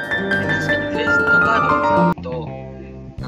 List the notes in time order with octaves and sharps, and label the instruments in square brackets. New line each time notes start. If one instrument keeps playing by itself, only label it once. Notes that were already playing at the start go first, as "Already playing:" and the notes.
Already playing: [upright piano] G6 A6 A#6
A6
[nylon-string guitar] G3
[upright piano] G6
[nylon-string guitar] D#3
[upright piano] A6
[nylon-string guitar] D4 [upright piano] A6
[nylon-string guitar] A4
[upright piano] F6
[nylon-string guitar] A4
[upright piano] F6
[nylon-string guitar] A4 [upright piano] D#6
[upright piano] D6
[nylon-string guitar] D4 [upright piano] C6
[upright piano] A#5
[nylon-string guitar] F3